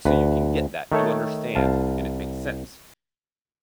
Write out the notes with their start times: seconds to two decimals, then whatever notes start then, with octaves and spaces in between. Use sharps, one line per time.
0.05 D2 B4
0.92 D#3 A3 A4 C#5
1.55 C2 F5 A5